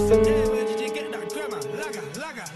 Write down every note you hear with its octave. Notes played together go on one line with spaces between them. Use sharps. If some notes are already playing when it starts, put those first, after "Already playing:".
Already playing: G#3
A3